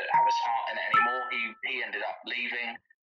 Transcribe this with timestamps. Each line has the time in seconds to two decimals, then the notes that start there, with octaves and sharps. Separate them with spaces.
0.14 A#5
0.94 E6 A6